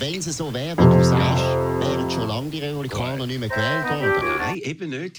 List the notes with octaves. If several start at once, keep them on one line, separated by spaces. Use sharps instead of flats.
F2 C3
C5 C#5 E5 G5 A#5 C6
B3 D#4
G3 C4 D4 G4
D#2 F4 F#4 G#5 D6
G#2 B3 D4 D5 A5 C#6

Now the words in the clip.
Wenn es so wäre, wie du sagst, wären schon lange die Republikaner Gut. nicht mehr gewählt worden. Nein, eben nicht.